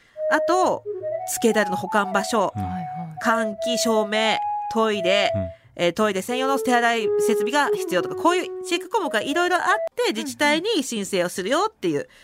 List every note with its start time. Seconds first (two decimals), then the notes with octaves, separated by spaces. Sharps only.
0.17 D#5
0.85 G#4
0.93 F#4
1.02 D#5
1.11 E5
1.19 F#5
1.36 F#5
1.49 F#5
1.53 G#5
1.87 A5
2.04 F#5
2.12 E5
2.20 F#5
2.55 F#5
3.17 F#5
3.23 E5
3.57 E5
4.14 F#5
4.25 G#5
4.94 E5
6.29 A4
6.98 G#4
7.65 G#4
7.76 F#4
7.86 E4
7.97 F#4
8.28 G#4
8.34 F#4
9.02 D#5
9.61 F#5
9.70 E5